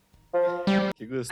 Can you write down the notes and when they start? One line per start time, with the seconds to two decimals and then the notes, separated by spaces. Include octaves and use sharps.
0.34 F3
0.67 G3